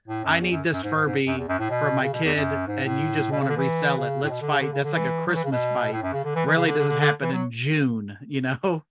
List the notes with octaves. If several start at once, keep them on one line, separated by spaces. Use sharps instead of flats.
A2
F#2
E2
F#2
F#2
G#2
G#2
G#2
F#2
E2
F#2
A2
B2
C#3
B2
E2
F#2
G#2
A2
B2
C#3
D3
E3
C#3
A2
B2
D3
C#3
D3
C#3
D3
E3
F#3
E3
C#3
B2
A2
F#2
C#3
D3
E3
E3
C#3
D3
D3
D3
D3
E3
F#3